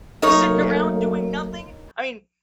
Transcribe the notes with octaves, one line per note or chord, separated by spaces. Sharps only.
F#3 A3 A#3 D#4 A#4 C#5